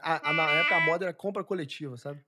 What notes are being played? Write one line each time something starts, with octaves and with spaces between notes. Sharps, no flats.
D4
D4
E4